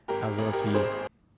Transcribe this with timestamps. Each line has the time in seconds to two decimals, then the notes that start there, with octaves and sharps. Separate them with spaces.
0.08 G#1 G4 A#4
0.38 G#1
0.53 G4 A#4
0.67 G#1
0.74 G#4 C5